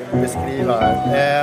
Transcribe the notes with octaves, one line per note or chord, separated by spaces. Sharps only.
B2 F#3
E2
B2 F#3
C2 F#5
B2 F#3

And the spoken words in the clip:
beskriva här.